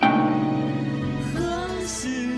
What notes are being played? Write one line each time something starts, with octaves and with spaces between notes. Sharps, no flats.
C#2 A#2 A3 D4 D#4 G5